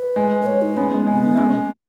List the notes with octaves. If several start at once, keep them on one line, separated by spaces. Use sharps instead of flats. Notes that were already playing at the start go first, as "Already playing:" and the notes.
Already playing: B4
G#3
B4
C#5
D#4
G#3 B3 C#4
G#3
G#3 B3
G#3 C#4